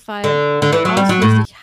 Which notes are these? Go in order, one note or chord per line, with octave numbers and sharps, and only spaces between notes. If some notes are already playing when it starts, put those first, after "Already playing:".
D3
D3
E3
F#3
G3
F#3
A2